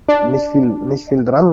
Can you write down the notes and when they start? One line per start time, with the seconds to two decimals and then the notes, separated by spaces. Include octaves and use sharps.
0.08 D4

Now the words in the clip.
nicht viel, nicht viel dran.